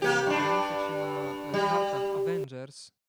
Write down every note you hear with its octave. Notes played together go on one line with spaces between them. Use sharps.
A#3 G4
G2 D4
G3